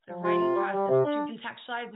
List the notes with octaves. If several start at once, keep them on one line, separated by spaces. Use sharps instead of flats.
F3
C3 F4
C3
G3
G3
C3
D4